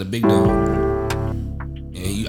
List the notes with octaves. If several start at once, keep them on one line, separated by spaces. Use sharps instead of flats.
A2 G3
G4
G4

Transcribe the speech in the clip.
a big dog. And